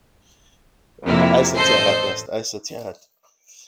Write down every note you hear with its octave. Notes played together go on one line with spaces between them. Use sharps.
F2 C3 F3 A#3 E4
A1 A4 C5 D#5 G6 C7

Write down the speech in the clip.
uh, hai să-ți arăt asta, hai să-ți arăt.